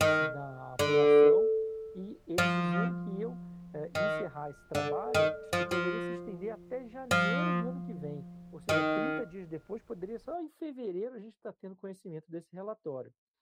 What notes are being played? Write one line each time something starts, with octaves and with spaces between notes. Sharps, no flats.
D#3
D3
F3
D#3
D3
D#3
F3
F3
F3
D#3